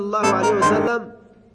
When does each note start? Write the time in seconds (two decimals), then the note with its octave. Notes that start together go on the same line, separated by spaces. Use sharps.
0.23 A1 A4
0.42 A#4
0.62 G2 D#3 G#3 C5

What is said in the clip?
الله عليه وسلم